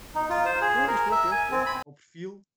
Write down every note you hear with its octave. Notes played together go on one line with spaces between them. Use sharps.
D#4
F4
C5
G#4
A#4
E5
G#5
C4
B5